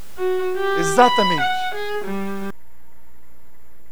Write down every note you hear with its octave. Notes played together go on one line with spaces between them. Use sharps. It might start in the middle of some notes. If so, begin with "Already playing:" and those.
F#4
G4
B5
F#5
G#4
G3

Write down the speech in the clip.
Exatamente.